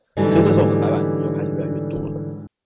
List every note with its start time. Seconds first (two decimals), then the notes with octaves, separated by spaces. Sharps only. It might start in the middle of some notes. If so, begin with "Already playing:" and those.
0.17 G#2 D3 E3 F#3 G3 A3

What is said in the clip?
所以这时候我们白板的东西就开始越来越多了。